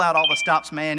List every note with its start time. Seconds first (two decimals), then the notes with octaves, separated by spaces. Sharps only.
0.17 D#7
0.24 G7
0.31 D7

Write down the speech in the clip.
out all the stops, man.